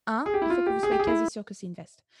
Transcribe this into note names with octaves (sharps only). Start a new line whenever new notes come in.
G#4
G4
E4
F4
G4
G#4
G4
G#4
E4